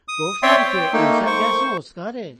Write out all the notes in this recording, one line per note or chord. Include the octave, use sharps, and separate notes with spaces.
D#6
C4 C#5 D5 E5 G5 C6
G5
A3 A#3 D#4
C5 C#6